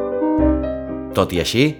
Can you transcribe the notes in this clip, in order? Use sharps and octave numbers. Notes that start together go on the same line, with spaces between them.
D#4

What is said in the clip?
Tot i així,